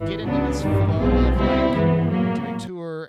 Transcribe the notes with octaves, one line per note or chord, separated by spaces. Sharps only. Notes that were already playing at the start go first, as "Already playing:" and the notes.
Already playing: G#1 E3
C#2 C#3 F#3 B3 D4
A1 G2 D#3 G3
B1 B2 G#3 C4 F4
C#2 B2 G3 C4 E4
G2 E3 G#3 B3
A2 F#3 A#3